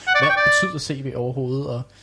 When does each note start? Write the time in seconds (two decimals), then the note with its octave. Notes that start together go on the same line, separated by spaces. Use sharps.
0.07 F#5
0.15 D5
0.22 C#6
0.29 G5
0.37 D5